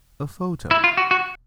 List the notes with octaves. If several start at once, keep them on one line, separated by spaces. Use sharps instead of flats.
E4
F4
F#4
F#4